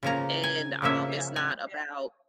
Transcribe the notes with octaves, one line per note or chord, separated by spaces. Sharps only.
C#3 F3 A#3 C#4 A#5
G#5
C#3 F3 A#3 C#4 E5
G#5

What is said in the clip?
and um, yeah. it's not about